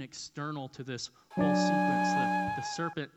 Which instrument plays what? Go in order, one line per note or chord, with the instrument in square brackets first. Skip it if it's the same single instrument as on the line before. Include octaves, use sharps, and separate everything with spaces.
[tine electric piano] F#3 D4 D5 [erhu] G#5